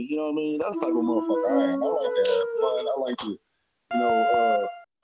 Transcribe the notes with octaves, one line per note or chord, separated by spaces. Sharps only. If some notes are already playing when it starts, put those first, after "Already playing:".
E4
E4
E4
B4
C#4
A4
B4
A#4
A4
F5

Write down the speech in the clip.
You know what I mean? That's the type of motherfucker I am. I like to have fun. I like to, you know, uh,